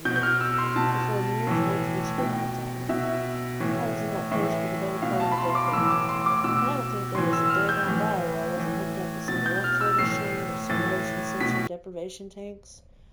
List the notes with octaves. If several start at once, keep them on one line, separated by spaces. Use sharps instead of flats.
B2 G6
G6
F6
E6
C6
B2 A5
A2 E3
B2 G5
B2 E5
A2 E3
A2 E3 E5
B2 F5
A5
B5
C6
C6
D6
A2 E3 E6
D6
C6
D6
B2 E6
A2 E3 C6
E6
F6
G6
A2 E3
A2 E3
B2 A6
G6
F6
E6
A2 E3 C7
A2 E3 A6
B2 B6